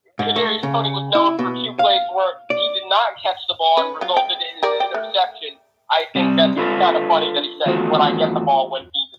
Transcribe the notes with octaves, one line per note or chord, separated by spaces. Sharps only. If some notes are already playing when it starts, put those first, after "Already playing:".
G#2
A3
C#3
E4
B2
F5
D5
C#4 B4
F#3 F4
G5
G4 A#4 D5
G5
A3
C3 G3
D4 F4 A4 B4
E2 F3 A3 F#4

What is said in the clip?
Kadarius Toney was known for two plays where he did not catch the ball and resulted in an interception. I think that it's kind of funny that he says, "When I get the ball," when he